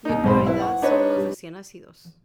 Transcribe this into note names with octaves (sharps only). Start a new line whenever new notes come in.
D#2 D#4
B1 G#2 C4 C5 B5 C6
E4 B4
F#5 C#6
D4 D#4 B4 C#5 D#5
G3